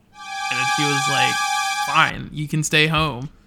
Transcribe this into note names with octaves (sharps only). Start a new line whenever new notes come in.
G5 G#5 D6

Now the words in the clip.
And she was like, "Fine, you can stay home."